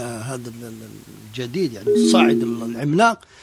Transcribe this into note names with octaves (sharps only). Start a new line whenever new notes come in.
G#4
A#3
E4
A#3
F4